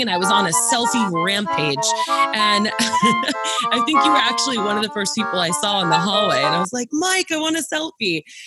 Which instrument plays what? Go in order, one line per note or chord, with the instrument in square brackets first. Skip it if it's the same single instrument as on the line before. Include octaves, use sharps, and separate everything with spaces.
[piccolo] A5
[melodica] D4 G4 A#4
[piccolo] A#5
[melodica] A#3 [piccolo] B5
[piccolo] A#5
[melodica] D4 G4 A#4 [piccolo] A#5
[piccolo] A#5
B5
[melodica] A3 [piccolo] C6
[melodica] C#4 E4 [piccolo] B5
[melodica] A3 [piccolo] A#5
[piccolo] A#5
B5
[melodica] C#4 E4 [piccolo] D6
[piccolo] C#6
[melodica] F4 [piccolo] C6
[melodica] A4 C5 E5
[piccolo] B5
[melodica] F4 [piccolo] C6
[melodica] A4 C5 E5
[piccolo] D#6
[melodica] A#3 [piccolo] D6
[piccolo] D#6
D6
[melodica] C#4 F4 G#4 [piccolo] C#6
[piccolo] C6
[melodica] A#3
C#4 F4 G#4
D4
G4 A#4 C#5
[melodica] D4 [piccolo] C6
[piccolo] G#5
[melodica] G4 A#4 C#5
[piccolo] A5
[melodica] A3 [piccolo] D#5
[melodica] D4 G4 C5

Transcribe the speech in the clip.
And I was on a selfie rampage. And I think you were actually one of the first people I saw in the hallway. And I was like, Mike, I want a selfie.